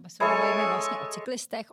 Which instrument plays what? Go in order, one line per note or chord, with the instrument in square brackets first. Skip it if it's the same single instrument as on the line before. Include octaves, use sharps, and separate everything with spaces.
[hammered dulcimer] G#3 A4 C#6 [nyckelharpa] C#5 G#5 [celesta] E5 B5 G#6